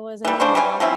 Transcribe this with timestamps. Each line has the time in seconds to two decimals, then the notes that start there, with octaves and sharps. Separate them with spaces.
0.25 E3 G3
0.40 C#3 D4 C5 C#6
0.55 G3 C#4 C#5 G#5
0.80 F3 C4 C#4 E4